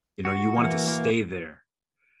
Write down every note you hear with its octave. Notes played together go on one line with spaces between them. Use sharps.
F#4
E3 A#3
A#3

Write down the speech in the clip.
You know you wanted to stay there.